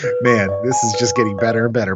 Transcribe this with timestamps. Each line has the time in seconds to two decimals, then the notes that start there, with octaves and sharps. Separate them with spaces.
0.04 B4
0.26 C#6
0.49 D5
0.71 G#5
0.94 B4
1.16 C#6
1.38 D5